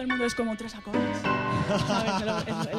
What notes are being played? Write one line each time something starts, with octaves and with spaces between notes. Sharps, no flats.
C#6 F#6 A6 C#7
G#2 B3 D4
G1 B2 G3 C6 F#6 E7